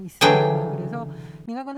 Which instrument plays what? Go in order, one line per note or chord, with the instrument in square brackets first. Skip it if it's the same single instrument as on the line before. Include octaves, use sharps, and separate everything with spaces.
[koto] D3 E3 F#3 G#4 G5